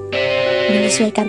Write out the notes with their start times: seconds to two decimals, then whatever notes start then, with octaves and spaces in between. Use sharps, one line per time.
0.13 C4 C5 D5 E5